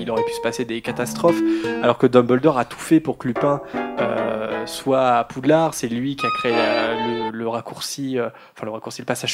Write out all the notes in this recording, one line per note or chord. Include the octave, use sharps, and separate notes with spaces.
A#4
D2
E4
A#3
E4 F#4 G4 C#5 D5 F5
B3 D4 F#4 G4 F5 G#5
G#3 F#4 C#5 D5 F5 A5
E4 G#4 A#4 D5 D#5 F5
E4 B4 D#5 G#5
D#6
D#4 F4 G#4 D5 E6 D7
A4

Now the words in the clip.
il aurait pu se passer des catastrophes. Alors que Dumbledore a tout fait pour que Lupin euh, soit à Poudlard. C'est lui qui a créé la- le, le raccourci, euh, enfin le raccourci, le passage